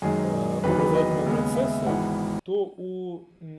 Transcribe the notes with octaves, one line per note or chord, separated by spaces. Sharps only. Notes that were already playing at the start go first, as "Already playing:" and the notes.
F#2 D#3 G#3 G#4
F#1 E2 D#3 F#3 B3 B4
B4
D#5
D#2 C#3 G#3 B3
E5
G#1 G#2 E3 B3 F#5